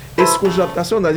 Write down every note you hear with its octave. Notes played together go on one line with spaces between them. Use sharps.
E4 A4 B4 C5
C#3 A3